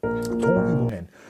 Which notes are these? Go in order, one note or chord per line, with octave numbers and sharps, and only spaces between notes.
A#1 A#4
A#2
A#4
A#1